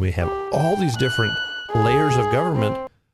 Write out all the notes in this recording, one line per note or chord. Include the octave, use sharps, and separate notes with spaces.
G4
G5
F#6
G#4
C4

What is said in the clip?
we have all these different layers of government.